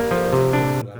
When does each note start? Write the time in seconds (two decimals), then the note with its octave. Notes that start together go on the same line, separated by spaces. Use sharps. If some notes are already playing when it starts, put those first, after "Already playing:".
Already playing: G2 A#3
0.11 F3
0.33 C3
0.53 D4